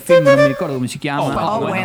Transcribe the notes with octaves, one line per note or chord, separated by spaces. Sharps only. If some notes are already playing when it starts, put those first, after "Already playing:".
C5
C#5
D5